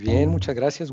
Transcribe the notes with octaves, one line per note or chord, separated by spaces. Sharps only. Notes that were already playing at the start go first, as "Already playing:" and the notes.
F#2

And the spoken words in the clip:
bien, muchas gracias.